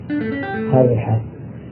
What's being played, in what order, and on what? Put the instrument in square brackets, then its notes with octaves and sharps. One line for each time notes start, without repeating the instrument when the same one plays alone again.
[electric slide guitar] D4
A3
C#4
G4
A3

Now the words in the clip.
هذه الحال.